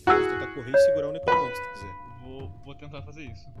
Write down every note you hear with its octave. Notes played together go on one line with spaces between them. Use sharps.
E4 F#4 G#4 G#5 E6
C#5
B4 B5